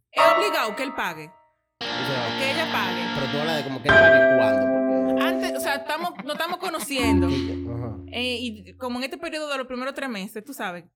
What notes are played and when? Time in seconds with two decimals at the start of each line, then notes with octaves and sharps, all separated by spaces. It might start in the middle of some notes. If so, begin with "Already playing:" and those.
0.18 D#4 D5 E5 A#5 C#6 D#6
1.81 A#3 D4
3.89 C4 G4 E5 G6 D7
6.99 F2 C#4